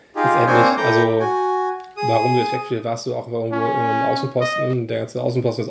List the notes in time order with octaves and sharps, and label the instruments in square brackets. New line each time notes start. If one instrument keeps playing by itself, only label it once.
[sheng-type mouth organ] D#4 F4 G4 G#4
A#3 C4 D4 C#5 G5 G#5
E4 A4 G5 A#5 D6 G6
F#4 G#5
G#4 D#6
[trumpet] C#4
D#5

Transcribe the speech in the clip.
Letztendlich, also warum du jetzt weg bist, warst du auch irgendwo im Außenposten, der ganze Außenposten ist